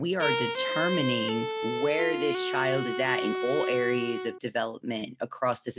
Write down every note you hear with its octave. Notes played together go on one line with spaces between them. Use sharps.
A#4
C5
A4
F4
F#4
F#4